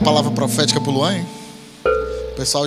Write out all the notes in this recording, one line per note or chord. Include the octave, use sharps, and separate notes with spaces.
A#2 G#3 A#3 B3
B1 A4 B4 C5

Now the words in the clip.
palavra profética para o Luan? Hein? O pessoal